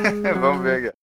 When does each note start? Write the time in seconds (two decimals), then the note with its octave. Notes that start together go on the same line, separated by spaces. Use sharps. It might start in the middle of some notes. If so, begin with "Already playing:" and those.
Already playing: G#3
0.35 F#3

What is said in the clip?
Vamos ver aqui.